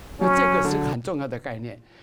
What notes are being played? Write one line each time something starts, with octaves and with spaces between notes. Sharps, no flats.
F#3 C#4
D3